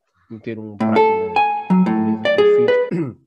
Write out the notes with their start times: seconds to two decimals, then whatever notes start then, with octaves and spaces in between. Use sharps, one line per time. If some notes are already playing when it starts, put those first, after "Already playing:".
0.80 A2
0.96 A4
1.36 G#5
1.70 F#3
1.86 A2
2.25 D5
2.38 G#4
2.68 B4